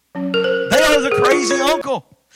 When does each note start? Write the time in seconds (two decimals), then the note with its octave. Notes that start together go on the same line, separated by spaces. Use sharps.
0.15 F#3 C#4
0.34 A#4
0.44 C5
0.73 C5
0.92 A#4
1.12 G#4
1.32 F4
1.51 C#5